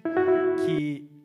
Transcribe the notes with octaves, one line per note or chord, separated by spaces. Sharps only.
E4
F#4
E4